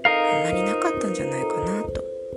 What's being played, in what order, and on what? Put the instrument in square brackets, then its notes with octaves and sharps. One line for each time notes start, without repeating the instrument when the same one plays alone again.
[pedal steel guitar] D#4 A#4 F5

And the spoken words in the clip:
あんまりなかったんじゃないかなと